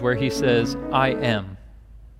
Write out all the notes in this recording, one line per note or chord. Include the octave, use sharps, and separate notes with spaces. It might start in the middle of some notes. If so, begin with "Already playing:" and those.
Already playing: C#4
A3
C#3
B3
D#4
A3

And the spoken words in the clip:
where he says, I am,